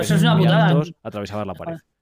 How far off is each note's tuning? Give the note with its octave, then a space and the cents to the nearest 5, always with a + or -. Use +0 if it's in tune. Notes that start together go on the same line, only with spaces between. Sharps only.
E3 -25